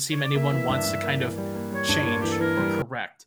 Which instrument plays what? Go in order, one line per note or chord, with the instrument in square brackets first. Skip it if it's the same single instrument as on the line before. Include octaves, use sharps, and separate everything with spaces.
[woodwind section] C#5
D5
[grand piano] A#3 [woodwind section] E5
[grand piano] E3
G2
G2
A#3
E3
G3
A#3
[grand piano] G3 [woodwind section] C#5
[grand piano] G2
[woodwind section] E4
[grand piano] A#3 [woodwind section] F4
[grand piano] E3 [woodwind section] G4
[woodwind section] A4
[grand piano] E3 [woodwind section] A#4
[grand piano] G3